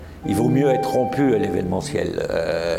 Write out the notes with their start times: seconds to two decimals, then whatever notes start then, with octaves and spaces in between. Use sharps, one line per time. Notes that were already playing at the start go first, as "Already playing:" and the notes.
0.23 D#3 G5
1.13 D#3
1.56 D3